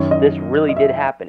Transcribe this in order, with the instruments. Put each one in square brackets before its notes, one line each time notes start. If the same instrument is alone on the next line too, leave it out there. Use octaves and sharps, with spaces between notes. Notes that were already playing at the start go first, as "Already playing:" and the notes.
Already playing: [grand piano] F#2 D#3 C#5
D#5
D#5
E5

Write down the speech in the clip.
this really did happen.